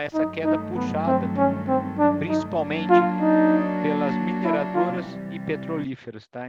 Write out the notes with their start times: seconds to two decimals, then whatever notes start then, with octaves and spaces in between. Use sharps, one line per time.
0.14 G2 D#3 F#3 A3 D#4
0.44 D#4
0.75 B3
1.07 C4
1.37 C#4
1.68 C4
1.99 D4
2.29 D#4
2.59 F#3 A#3 D4
2.90 F4
3.21 D#4
4.44 E4
4.74 F4
5.05 C3 E3 G3